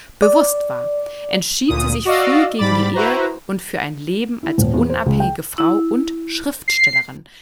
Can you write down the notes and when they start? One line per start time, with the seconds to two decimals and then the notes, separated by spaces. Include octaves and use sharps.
0.22 D5
1.68 D2 A#2 D#6
2.05 F#4 D5 D#5 F5 E6
2.58 G#2 G3 B5 D6 A6
2.94 E4 F#4 B4 C5 A#5
4.43 E4
4.58 D#1
4.73 E2
4.90 C5
5.06 C#2
5.20 G5
5.58 E4
6.68 C7